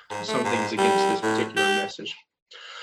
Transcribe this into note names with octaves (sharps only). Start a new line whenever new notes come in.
G#2
A3
G#2
G3
A2
G4